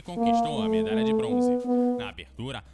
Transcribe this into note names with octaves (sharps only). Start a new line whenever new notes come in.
A#3
A3
A3
B3
B3